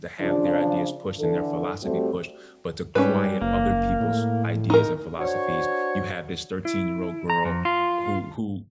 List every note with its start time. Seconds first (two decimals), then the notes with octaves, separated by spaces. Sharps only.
0.21 C#3 F3 D4
1.20 D3 E3 A4
1.83 A2 G3 A3 C4 F#4 G4
2.95 G#2 G3 C#4 B4
3.41 F#1 A#3
4.01 A2
4.70 D#4 A#4
5.19 D4 F#4 C5 C#5
6.65 E4
7.30 A#5
7.45 F2
7.65 F4